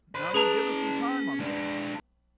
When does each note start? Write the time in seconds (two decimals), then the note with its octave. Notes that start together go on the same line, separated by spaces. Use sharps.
0.15 C5 B5
0.34 C#4 G#4 B4 A5 A#5
1.40 G#3 D4